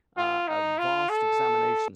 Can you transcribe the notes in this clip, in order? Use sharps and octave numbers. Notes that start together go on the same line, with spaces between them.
F4
D#4
F4
A4